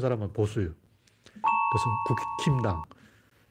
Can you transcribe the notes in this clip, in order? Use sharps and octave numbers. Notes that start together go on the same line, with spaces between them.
A5 A#5 C#6 E7